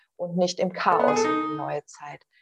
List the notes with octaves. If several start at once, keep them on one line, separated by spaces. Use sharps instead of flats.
A4
B3
G#4
A4
D#4